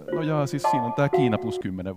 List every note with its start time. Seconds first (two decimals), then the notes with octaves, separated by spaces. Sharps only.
0.08 F4 C5
0.64 C#5 D#5 F#5 A5 C6 D6
1.13 F#4 F5 F#5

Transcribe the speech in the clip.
no jaa, siis siinä on tämä Kiina plus 10